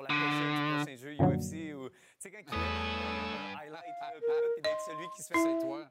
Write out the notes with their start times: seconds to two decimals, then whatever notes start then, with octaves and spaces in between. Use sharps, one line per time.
0.10 D3
1.19 F#2 A#2 D3 F3 F#3
2.52 E2 G2 A3 B4 C#5 G#5 D#6 E6
3.83 F5
4.21 A#4
4.65 D#5 C6
5.34 E4 E5